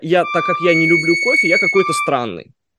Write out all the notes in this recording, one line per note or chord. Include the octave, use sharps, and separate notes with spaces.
D6
C#7
D6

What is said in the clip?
я, так как я не люблю кофе, я какой-то странный.